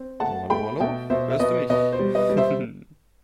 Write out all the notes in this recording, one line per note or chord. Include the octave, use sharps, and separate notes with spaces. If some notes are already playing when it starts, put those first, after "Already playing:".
Already playing: C4
A3 F#5 A5
A3 G5 B5
B2 E5 G5
B2 C5 E5
E5
B2 B4 D#5
B2 B4 D#5
C5
G3
B4 D#5
G3
C5 E5